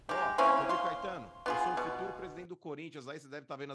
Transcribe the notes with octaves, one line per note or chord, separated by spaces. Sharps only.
G#3 G4
E3 A#3 C4 C#4
F5 C6
B3 F4 G#4
B2